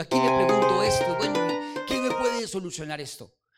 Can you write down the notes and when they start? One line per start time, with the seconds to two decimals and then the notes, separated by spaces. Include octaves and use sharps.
0.12 C3
0.28 G#5
0.49 G#4
0.62 C5
0.85 G5
1.01 A#4
1.22 D4
1.35 B4
1.49 A#5
1.76 C5
1.91 D#5
2.10 A#4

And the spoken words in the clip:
¿A quién le pregunto esto? Y bueno, ¿y quién me puede solucionar esto?